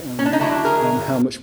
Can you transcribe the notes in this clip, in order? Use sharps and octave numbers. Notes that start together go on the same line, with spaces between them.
C#4
D4
D#4
D3 F#3 A3 D4 E4
G#4 A#4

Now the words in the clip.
and um, how much